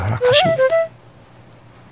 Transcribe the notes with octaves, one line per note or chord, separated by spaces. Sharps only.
B4
D5
F#5
E5
C5
E5